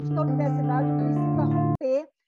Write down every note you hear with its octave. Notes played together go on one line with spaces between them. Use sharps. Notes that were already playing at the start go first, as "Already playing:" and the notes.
Already playing: D3
D3
C4
C4
D3
D3
A3
F4
A2
F4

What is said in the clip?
de que a universidade precisa romper